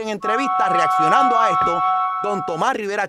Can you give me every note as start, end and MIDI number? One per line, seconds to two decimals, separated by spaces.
0.23 2.61 78
0.23 2.61 85
0.23 2.61 88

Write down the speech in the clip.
en entrevista reaccionando a esto don Tomás Rivera